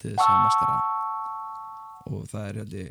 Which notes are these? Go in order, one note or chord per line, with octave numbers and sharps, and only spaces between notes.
F#5 A5 C#6 E6